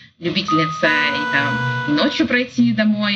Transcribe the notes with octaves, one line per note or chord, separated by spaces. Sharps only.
D#6
A#3 B4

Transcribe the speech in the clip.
любительница и там и ночью пройти домой.